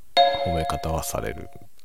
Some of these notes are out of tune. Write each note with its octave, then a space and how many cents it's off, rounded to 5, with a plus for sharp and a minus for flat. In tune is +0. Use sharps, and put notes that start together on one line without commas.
C#5 +5 F5 +0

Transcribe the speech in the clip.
褒め方はされる